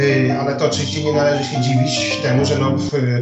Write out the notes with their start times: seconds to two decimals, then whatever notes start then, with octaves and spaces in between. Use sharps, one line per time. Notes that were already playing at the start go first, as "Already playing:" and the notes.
Already playing: G#2 C5
0.09 D#3 D5
0.30 B2 F5
0.72 G2
0.92 D#3
1.06 B5
1.13 B2 G#5
1.34 G5
1.55 B2 F5
1.69 F5
1.76 D#5
1.96 G#2 D5
2.11 C5
2.18 D#3
2.25 D5
2.38 G2 D#5
2.60 D3 F3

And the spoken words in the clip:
ale to oczywiście nie należy się dziwić temu, że no w,